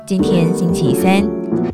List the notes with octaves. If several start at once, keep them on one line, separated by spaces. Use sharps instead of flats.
D#3 G3 A3 B3 A4
A#4
A3 A4
G3 G4
F#4
F3 F#3 A3 C#4 F4
A#2 F3 F#3 B3 E4 F4